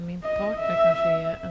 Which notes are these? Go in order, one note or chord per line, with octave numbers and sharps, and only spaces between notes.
D#5
E5